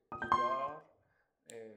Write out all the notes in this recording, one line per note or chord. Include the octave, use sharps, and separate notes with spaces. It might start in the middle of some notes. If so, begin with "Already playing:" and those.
D#6
G6
C6